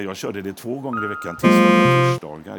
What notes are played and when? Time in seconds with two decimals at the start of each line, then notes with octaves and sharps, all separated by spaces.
0.93 D#6 F6
1.44 F3 F#3 G#3 A#3
1.85 C3